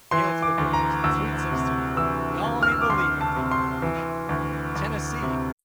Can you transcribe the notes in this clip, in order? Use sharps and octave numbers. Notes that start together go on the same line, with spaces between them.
E3 C6
D6
D2
A#5
D2 E6
C3
E3 E6
D2
F6
E6
D6
D2 C6
A5
C3
C6
E3
D2
D2
C3